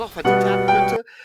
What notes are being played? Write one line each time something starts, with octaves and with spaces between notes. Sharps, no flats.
B2 G3 B3 F#5
G5